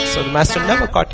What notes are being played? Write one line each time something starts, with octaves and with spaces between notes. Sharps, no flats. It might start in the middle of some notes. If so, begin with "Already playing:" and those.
Already playing: A3 C#4
A3
B3
A3
B3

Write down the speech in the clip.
So the master never caught